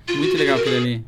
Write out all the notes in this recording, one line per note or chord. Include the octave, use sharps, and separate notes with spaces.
F4
F#4
F#4
G#4
A#4
G#4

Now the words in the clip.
Muito legal aquele ali.